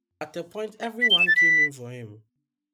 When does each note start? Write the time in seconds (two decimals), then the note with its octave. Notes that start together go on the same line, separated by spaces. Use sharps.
1.02 B6
1.10 G7
1.19 E7
1.28 A6
1.36 B6